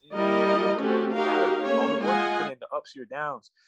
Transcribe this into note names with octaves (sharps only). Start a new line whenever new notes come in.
G3 A#3 E4 A#4 D#5
A3 C4 C#4 F#4 G4 A4
D#4 F#4 G4 A#4 F5
A3 A#3 C#4 C#5
G#3 F4 D#5 F#5 G#5